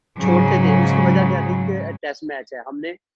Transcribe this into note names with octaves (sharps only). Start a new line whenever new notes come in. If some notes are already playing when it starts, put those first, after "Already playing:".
G#2 C#3 F#3